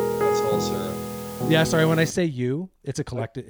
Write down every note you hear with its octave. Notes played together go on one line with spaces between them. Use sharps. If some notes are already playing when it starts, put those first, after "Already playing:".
Already playing: E2 B2 G#3 B3 G#4 A#4
G#4
E2 B2 G#3 B3
B2 G#3 B3